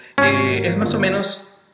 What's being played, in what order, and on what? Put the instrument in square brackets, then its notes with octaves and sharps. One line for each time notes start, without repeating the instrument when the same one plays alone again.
[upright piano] G#1 [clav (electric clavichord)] C#4
[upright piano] A#3
G1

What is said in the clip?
eh, es más o menos